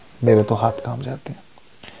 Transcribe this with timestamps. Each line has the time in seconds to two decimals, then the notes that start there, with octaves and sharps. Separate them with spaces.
0.26 G#4 C5
0.65 C#5